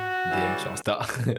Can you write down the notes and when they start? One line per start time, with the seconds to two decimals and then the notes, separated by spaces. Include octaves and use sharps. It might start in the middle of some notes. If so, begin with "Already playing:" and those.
Already playing: F#4
0.29 C#3 E3 G3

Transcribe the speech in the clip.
DM sur Insta.